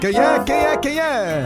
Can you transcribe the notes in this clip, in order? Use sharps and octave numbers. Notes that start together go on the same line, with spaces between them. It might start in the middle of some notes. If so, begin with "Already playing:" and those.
B3 C#4 E4 F5
F4 G#4 A#4 B4 E5 F5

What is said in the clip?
Quem é, quem é, quem é?